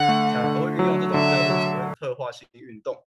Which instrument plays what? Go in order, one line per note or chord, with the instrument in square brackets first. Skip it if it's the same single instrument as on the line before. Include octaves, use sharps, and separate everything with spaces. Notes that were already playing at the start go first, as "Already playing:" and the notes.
Already playing: [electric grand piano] D3 [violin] F#5
[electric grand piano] A3
D3
F#3
[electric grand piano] D3 [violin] E5
[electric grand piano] F#3